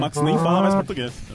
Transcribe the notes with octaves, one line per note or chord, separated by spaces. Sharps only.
D3
D#3
E3
F3
G3